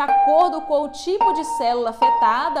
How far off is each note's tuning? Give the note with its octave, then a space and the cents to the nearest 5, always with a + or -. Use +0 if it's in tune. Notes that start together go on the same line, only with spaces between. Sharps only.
G5 +25
A#5 -20
A#5 +0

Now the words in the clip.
acordo com o tipo de célula afetada